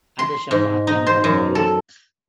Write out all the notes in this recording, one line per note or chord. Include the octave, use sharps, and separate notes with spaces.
C6
G#2
D#4
C5
F#2
A4